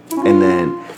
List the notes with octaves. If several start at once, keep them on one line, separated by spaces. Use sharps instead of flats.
E4
C#4
F4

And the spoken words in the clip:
And then